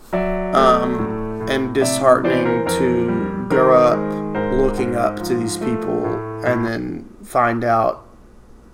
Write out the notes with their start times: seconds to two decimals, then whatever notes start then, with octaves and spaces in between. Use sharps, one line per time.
0.13 F#3 D5 E5
0.56 A3
0.98 A2
1.40 A2
1.81 C3 D5 E5
2.24 E3 C5 D5
2.45 A#4 C5
2.66 F2 A#4 C5
3.08 G3
3.50 D#3 A#4 C5
3.92 G#3
4.35 G#2 A#4 C5
4.78 G#2
5.20 F3
5.61 A3
6.04 A2
6.46 A2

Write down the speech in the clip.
um, and disheartening to grow up looking up to these people and then find out,